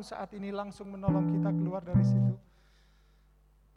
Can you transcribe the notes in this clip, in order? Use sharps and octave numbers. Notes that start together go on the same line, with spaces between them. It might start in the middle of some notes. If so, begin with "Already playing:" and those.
E3 D4
B2 G3